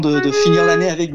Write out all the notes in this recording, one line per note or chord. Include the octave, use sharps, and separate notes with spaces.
F#4
G#4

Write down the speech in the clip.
de, finir l'année avec